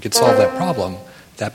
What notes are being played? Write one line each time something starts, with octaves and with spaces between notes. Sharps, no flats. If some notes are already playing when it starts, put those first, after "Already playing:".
A#3
C4
C4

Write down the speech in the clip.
could solve that problem, that